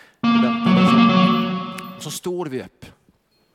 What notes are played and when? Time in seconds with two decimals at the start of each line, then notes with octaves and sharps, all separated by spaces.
0.24 A#3
0.66 F#3
0.77 F#3
0.88 A#3
0.98 A#3
1.09 F#3